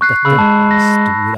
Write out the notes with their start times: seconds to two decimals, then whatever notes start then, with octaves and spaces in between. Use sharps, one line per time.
0.01 C#6 F#6 C7
0.25 C#3 B5 E6
0.38 G#3 A5
0.71 A#6